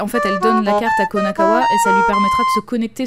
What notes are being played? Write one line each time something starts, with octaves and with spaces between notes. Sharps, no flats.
D5
F#4
G#3
A5
D#5
E4
A#5
A#4
C6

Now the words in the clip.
En fait, elle donne la carte à Konakawa et ça lui permettra de se connecter